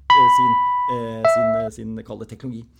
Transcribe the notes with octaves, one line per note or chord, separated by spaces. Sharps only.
B5
E5